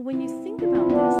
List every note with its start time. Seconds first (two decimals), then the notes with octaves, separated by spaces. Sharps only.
0.12 C4 E4
0.59 D4 F4
0.75 C4 E4
0.90 B3 D4